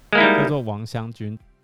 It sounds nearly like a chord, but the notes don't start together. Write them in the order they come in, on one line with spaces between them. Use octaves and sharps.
G#3 A#3 E4 D#4 G3